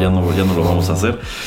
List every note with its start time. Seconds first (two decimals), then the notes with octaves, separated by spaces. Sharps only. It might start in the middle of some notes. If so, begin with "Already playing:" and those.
Already playing: F#2
0.54 F#2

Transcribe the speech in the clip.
ya, no, ya no lo vamos a hacer.